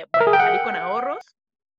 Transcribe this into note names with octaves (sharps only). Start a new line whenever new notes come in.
E5
A#4
G#4
G5
F#5